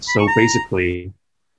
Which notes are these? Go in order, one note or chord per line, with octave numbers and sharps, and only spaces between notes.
B5
C#6
A#5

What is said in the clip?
So basically,